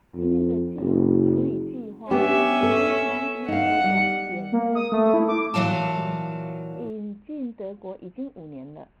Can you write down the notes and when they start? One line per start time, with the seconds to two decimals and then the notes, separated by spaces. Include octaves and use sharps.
0.16 F2
0.79 F#1
2.11 B3 C#4 D4 G4 E5
2.63 A4
3.48 D#4 F5 F#5
3.84 G3
4.52 A#3
4.75 D#6
4.92 A3
5.14 E4
5.28 D6
5.54 A#2 E3 F#3 F5 A5